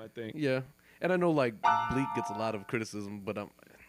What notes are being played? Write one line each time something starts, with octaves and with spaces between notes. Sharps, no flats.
F5 A5 A#5 D6 E6 F#6